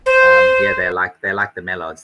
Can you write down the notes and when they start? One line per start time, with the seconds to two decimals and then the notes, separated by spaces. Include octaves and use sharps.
0.06 C5